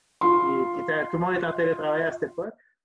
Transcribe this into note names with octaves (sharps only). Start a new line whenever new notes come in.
F4 C6